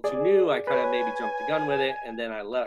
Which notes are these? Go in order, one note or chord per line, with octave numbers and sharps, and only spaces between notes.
G#4 D5
B4 C#5 G#5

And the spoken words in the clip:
too new, I kind of maybe jumped the gun with it, and then I let